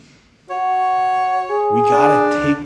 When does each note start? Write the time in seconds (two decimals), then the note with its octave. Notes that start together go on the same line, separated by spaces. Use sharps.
0.50 F#4 C#5
1.50 G#4
1.92 D4